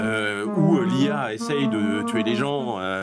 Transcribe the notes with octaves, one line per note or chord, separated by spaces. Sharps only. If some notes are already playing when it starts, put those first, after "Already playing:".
Already playing: A3
G#3
G3
F#3
F#3
G#3
A#3
A#3
A3
G#3
A3
A#3
A#3
A3
G#3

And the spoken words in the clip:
où l'IA essaye de tuer les gens,